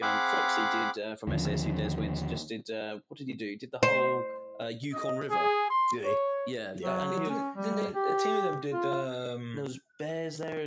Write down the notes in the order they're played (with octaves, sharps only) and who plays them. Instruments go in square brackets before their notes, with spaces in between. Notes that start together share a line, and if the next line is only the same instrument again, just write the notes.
[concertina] C4 G#4 F5 F#5 B5 D6
[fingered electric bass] D#2 D3 F3
[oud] C5
[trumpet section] D#5
G#4
C6
C#5
[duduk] F#3
C#4
G3
G4
F4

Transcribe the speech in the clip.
um, Foxy did uh, from SAS Who Dares Wins? Just did uh, what did he do? He did the whole uh, Yukon River. you know, Yeah, Yeah. and he was, didn't, didn't they? A team of them did. Um, there was bears there.